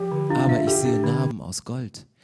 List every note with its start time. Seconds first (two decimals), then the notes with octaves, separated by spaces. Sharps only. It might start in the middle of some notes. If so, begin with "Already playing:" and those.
Already playing: F3 G4
0.11 D3
0.30 D4 F4
0.49 E5
0.67 G4 A4
0.85 D4
1.03 D3